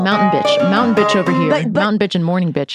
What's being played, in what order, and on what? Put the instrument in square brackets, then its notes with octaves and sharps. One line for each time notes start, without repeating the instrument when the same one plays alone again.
[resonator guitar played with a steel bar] G#3
D5
C#4
G2
G#3
C#5
C4